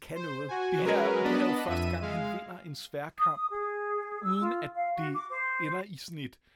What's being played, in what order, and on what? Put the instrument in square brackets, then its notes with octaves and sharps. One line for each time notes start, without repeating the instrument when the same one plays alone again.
[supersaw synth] C5
F#4 G#5
F#3 G#3 C#4 A#4 B4
B3 D4 D#5 A5 B5
F2 E5 D#7
G#3 F5
[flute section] D#6
G#4
E6
F4
F5
F#4
D6
C5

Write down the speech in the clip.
kan noget. Det her, det her er jo første gang, han vinder en sværkamp, uden at det ender i sådan et,